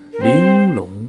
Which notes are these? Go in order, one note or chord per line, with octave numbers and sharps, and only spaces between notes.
A#4
C4 C5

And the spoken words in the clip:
玲珑